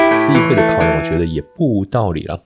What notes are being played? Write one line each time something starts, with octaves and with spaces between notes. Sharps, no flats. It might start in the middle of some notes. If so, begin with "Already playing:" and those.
Already playing: E4 G4
A2
E3
A3
E3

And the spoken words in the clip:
市议会的考量，我觉得也不无道理了。